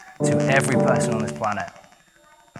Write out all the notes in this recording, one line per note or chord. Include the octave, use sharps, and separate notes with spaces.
D3 G3 A#3 D4
D2
D3 G3 A#3 D4
D2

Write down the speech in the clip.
to every person on this planet.